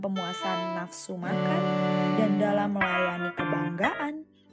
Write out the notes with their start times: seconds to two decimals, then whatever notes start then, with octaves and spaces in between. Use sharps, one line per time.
0.16 A4
0.41 E4
1.25 D3 F#3 D4
2.81 E4 C#5 D#5 F5
3.12 F4
3.39 D3 D4 F4 C5 D6
3.84 A#4 C#5 D#5 E5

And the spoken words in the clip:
pemuasan nafsu makan dan dalam melayani kebanggaan,